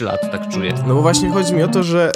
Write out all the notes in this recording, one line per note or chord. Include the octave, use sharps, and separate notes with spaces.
D5
G#3
F#3
C3
C3
D4
D5
D#3
A#3